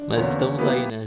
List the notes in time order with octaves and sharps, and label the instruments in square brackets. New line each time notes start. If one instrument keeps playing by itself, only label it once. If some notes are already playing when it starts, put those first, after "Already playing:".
Already playing: [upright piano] D4
[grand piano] E2 D3 A#3 C#4 F#4
[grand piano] F#3 A#3 E4 G4 B4 [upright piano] B3